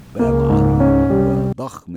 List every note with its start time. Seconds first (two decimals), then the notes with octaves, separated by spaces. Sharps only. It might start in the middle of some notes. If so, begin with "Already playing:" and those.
0.19 C#2 C#3 A#3
0.49 G#2
0.80 C#4
1.10 C2 C3 G3